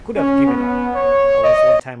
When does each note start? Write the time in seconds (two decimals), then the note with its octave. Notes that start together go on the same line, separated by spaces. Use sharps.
0.17 C#4
0.46 B3
0.95 C#5
1.44 D#5